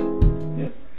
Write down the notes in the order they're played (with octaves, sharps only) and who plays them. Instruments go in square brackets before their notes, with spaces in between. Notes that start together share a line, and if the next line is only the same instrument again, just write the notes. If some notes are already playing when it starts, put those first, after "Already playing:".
Already playing: [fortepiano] E3 G#3 C4 E4 G#4
[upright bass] D#3